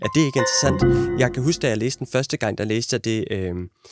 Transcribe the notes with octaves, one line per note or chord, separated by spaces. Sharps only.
C6
C5 A#5 C6 F#6 A6 A#6
F2 F#3 G3
G1 C3 A3 F4 F#6